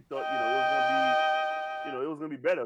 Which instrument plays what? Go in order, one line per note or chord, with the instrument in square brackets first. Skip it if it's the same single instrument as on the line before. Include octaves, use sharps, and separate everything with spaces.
[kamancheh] D#5 G5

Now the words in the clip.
thought you know it was gonna be, you know, it was gonna be better.